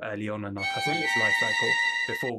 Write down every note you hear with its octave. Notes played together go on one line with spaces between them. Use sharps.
G5 C#7
A#5 B6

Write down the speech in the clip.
early on in our customer's right. life cycle before